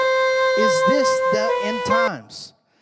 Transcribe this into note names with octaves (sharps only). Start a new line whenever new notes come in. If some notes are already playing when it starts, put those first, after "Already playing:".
Already playing: C5
B4
C5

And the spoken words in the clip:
Is this the end times?